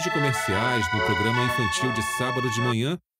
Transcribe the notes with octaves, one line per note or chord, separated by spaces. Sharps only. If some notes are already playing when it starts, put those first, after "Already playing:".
Already playing: E5 A5
A3
F#5
A5
A2 F#5 B5
F#3 A3
B2 A5 C#6
F#3 A3
B2
F#3 A3